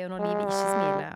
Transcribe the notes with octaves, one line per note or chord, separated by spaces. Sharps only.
G#3
G3